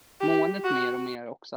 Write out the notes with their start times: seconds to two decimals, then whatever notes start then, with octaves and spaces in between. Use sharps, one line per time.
0.21 G4
0.64 F#4